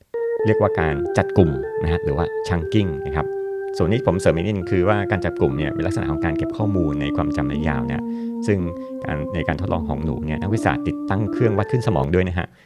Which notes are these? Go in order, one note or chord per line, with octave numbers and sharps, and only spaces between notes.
A#4
A4
A4
G4
F4
G4
E4
F4
G4
A4
G4
F4
D4
E4
D4
A3
A#3
C4
C4
A#3
A3
A#3
E4
D4
E4
F4
G4
A4